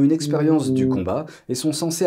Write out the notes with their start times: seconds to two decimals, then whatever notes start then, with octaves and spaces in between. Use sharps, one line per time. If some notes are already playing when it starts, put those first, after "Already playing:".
0.21 D3
0.63 C3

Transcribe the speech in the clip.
une expérience du combat et sont censés